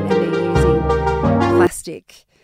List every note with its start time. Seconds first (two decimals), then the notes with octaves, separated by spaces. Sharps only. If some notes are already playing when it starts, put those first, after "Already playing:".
Already playing: G2 D#3 G#4 C5
0.10 G4 A#4
0.33 G4 A#4
0.55 C#2 C3 D#3 G4 A#4
0.89 G4 A#4
1.06 G4 A#4
1.23 G2 D#3 A#3 C#4
1.40 C#4 F4